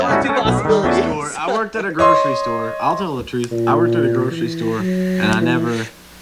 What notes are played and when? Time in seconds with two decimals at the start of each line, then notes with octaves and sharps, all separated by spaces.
0.09 G3 A3 C#4 D#4 E4 F#4
0.29 C#4 A4
0.45 B1 B2 B4
0.65 D#3 G3
0.84 E2 A3 B3 C#4 D4
1.99 C#5 D#5 C6
3.51 A#2
4.31 E3
4.79 F#3
5.41 E3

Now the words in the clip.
only worked at a grocery store. I worked at a grocery store. I'll tell the truth. I worked at a grocery store, and I never